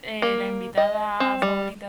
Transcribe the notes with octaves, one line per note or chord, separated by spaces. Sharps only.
A#3
D#5
C4
G3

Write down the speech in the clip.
eh, la invitada favorita